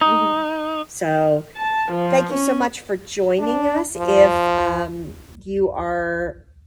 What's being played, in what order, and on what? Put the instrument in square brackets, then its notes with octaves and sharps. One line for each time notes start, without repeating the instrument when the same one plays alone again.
[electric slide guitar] D#4
[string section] A5
F3
C#4
[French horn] D4
F3